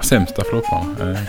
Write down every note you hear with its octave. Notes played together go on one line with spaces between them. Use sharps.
G5
C#5
A#4
G#5
D4
G#4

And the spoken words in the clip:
Sämsta flopparna. Eh.